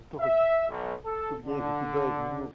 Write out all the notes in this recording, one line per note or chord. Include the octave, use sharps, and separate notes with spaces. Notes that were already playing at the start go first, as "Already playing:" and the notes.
E5
B1
A4
D3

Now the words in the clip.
что хочешь, чтобы я из-за тебя изменил